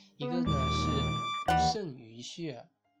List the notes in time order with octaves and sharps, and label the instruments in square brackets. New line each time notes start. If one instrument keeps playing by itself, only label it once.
[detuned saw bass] B3
[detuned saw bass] D#2 [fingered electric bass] A#2 D#3 G#3 [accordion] D6
[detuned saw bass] D#2 [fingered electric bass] E3 [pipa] G3 F#5